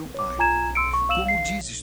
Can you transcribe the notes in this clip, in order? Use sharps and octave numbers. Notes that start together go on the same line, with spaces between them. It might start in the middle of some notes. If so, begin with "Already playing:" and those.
C#5 D6
F4 G#5 A#5 G#6 E7
C6 E6 C#7 D7
C#6
F5 E6 E7 F#7
F5 C7